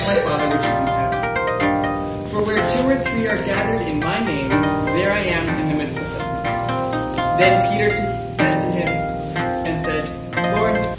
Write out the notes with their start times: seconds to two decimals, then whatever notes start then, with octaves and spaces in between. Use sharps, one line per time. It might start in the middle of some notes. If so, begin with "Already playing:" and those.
Already playing: A#2 G3
0.14 G4
0.27 G4
0.39 F4
0.51 D#4
0.63 A#2 G3 F4
0.87 F4
1.12 G4
1.23 A#4
1.36 C5
1.47 D#5
1.60 G2 G3 F5
1.84 D#5
2.56 F2 C3 F3
3.06 C5
3.30 A#4
3.54 A#2 G3
4.02 G4
4.26 A#4
4.50 G2 D#3 G3 A#4
4.63 D#5
4.87 C5
5.47 F2 D#3 G3
5.96 A#4
6.20 F4
6.44 A#2 G3 F4
6.69 C4
6.93 D#4
7.18 F4
7.41 A#2 G3 F5
7.90 F5
8.39 F2 D#3 G3
8.87 F5
9.36 F2 F3
9.84 D#5
10.33 A#2 F3 C5
10.44 D#5
10.56 C5
10.75 C5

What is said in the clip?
my Father which is in. For where two or three are gathered in my name, there I am in the midst of them. Then Peter t- said to him and said, Lord,